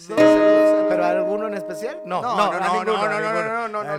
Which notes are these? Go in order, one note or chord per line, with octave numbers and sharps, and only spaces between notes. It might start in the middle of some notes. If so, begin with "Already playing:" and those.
G#3 D#4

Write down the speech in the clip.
sí, saludos pues, a los ¿Pero alguno en especial? No, No, no, no, a no, ninguno, no, a no, no, no, no, A no